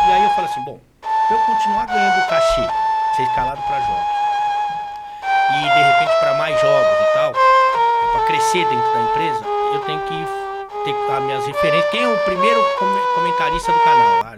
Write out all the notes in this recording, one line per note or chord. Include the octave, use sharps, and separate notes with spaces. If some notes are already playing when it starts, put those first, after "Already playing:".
Already playing: G#5
A5
F#5
E5
A5
G#5
G5
F5
E5
D#5
C5
A#4
A4
A4
G#4
G4
G#4
D5
D5
C#5
B4
A#4